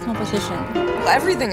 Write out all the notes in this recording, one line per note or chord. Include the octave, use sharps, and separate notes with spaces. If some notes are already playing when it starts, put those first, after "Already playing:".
Already playing: F3
G#1
F3
B1
G3 F4
B4
B1
A#4
D3
F4